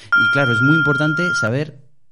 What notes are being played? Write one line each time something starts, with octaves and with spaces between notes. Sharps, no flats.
F6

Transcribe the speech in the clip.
Y claro, es muy importante saber